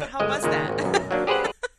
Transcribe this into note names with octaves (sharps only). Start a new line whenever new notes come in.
G1 G#3 D#5
C#2 A#2 D#3 G#3
G#1
B1 F#2
F#3 A#3 D4
G4 G#4 B4 C5 F#5